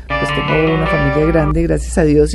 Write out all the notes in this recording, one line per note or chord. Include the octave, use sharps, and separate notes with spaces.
C#3 D5
D3
E3 B4
F#3
G3 D5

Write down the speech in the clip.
pues tengo una familia grande, gracias a Dios.